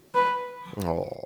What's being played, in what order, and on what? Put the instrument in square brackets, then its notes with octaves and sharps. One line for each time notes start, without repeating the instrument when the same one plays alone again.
[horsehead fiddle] B4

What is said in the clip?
Oh.